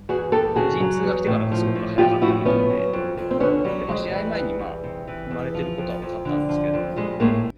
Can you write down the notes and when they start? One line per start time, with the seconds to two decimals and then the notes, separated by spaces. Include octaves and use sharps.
0.09 E2 F#4 G#4
0.32 E2 G4 A4
0.56 C#3 F#4 G#4
0.80 F#3
1.04 E2
1.27 A2
1.52 F3
1.75 A2
1.98 F3 F4 G4
2.22 A2 E4 F#4
2.45 F3 B3 C#4
2.70 F#3
2.93 F2
3.17 F2
3.31 C4
3.40 D3 B3 C#4
3.64 F#3 G3
3.88 F2 G#3
4.11 E3 G3
4.35 E2
4.59 E2
4.84 C3
5.07 E3
5.31 E2
5.54 F3
5.78 F2
6.02 F2
6.25 D3
6.49 F3
6.74 F2
6.96 G3 G#3
7.20 A2 G#3 A#3